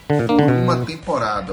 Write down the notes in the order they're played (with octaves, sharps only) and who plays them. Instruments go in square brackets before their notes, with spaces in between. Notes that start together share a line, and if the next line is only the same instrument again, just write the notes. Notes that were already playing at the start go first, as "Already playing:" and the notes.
[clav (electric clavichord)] D3
A#2
A#3
D3
B2